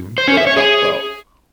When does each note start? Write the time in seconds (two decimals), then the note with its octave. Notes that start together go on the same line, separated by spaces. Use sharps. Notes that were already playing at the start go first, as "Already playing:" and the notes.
0.18 C5
0.28 C#4
0.37 E5
0.47 C#5
0.57 G#4